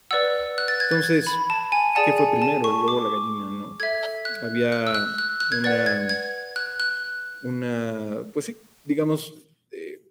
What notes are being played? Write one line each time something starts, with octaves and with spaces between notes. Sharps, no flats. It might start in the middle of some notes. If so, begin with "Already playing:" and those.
B4 D5 F#5 E6
F#6
A6
G#6
A6
G#6
B5
A5
G#5
G#4 D5 F#5 A5
G#5
A5
C#6
D6
A4 E5 G#6
F#6
F#6
E6
F#6
F#6
F#6
G#6
B4 D5 F#5 A6
G#6
G#6
F#6
F#6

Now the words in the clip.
Entonces, ¿qué fue primero, el huevo o la gallina? No? Había una, una, pues sí, digamos,